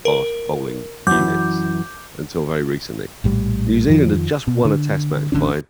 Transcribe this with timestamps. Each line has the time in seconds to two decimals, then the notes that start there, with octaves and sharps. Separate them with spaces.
0.05 A#4
1.07 F#2 E3 D6 G6
3.24 A#1 A2 G3
3.88 F2 D#3 F3
4.47 B2
4.65 D3
5.32 A1 D3 C#4 D4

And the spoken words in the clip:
fast bowling units until very recently. New Zealand had just won a test match by